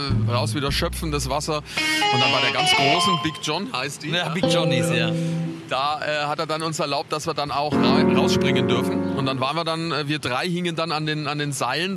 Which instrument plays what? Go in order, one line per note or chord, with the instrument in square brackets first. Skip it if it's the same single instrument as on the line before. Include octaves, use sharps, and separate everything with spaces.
[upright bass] A2 G#3
B1
[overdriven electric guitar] D#4
G#4
G#4 C#5
F#4
A4 F5
C6
[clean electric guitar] E3 C4
[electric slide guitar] G2 F3 F#3 [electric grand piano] C#3 A#3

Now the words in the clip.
raus wieder schöpfen, das Wasser. Und dann bei der ganz großen, Big John heißt die. Ja, Big Johnnies, ja. ja. Da äh, hat er dann uns erlaubt, dass wir dann auch ra rausspringen dürfen. Und dann waren wir dann, äh, wir drei hingen dann an den, an den Seilen